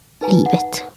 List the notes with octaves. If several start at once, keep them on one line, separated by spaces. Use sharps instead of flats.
D#4 B4 G#5 A#5
F#5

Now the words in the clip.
livet.